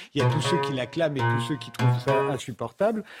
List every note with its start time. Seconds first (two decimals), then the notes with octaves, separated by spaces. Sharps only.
0.20 B2
0.30 A#2
0.44 C#3
1.19 A#2
1.79 B2
2.08 C#3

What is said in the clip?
Il y a tous ceux qui l'acclament et tous ceux qui trouvent ça insupportable.